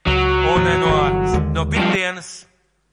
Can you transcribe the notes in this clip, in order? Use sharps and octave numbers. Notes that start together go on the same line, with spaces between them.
C#2 F#3
D#2 A2 F3
G1 E3
D#2 D3 G#3
G2 F3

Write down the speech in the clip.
Un uh, no, no pirmdienas,